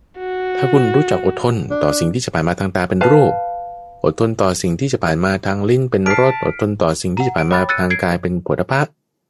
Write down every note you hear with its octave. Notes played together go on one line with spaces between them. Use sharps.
F#4
D4
B4 F5 A5
A5 F6 B6 C7 D7
F#5 A#5
D7
C#5 G5 B5 D6 A6
E6 F#6 A6 C#7 D#7
G#6 C7 D7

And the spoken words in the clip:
ถ้าคุณรู้จักอดทนต่อสิ่งที่จะผ่านมาทางตาเป็นรูปอดทนต่อสิ่งที่จะผ่านมาทางลิ้นเป็นรสอดทนต่อสิ่งที่จะผ่านมาทางกายเป็นผลพะ